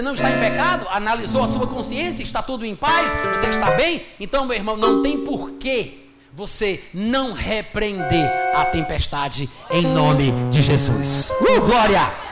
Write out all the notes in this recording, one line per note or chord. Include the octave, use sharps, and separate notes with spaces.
C#3 B3 F4 C5 D#5 E5
B1 A2 A3 A#3 C4 C#4
D4 A4 D5 E5
G3
A3 F#4
D#3 C5 D#5 F#5
C#4 F#4 G4 A#4 C#6
F4 F#4 C5 F#5
C5
C4
B2
C#3
C5
G#3